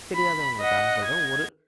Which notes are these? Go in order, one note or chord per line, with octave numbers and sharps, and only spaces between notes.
B5
D#5 F#5
G#6